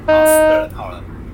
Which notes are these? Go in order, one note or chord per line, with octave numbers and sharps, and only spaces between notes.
D#4